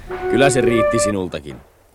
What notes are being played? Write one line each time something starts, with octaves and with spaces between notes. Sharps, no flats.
F#4
D5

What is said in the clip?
Kyllä se riitti sinultakin.